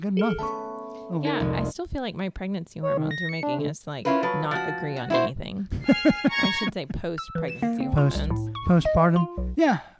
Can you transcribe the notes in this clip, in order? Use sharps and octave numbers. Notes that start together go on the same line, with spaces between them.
G#4 A4 F6
A3 B3 C#4 A5 C#6
D#4 A#4
F1 C2 G#3
C#5
D#3
A#6
C#7
D4
D3
C#4 E4 F4 A#4 B4
F3 F#3 B4
F3 F#4
F#4
E4 F#4 C5
G#5 F6 C7
A#5 C#6 G#6 A#6
E6
E3
E7
A#3
C4
F4
C2
A2
C#6
D#5
F4
B1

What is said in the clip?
good month. Overall. Yeah, I still feel like my pregnancy hormones are making us like not agree on anything. I should say post pregnancy Post. hormones. Postpartum. Yeah,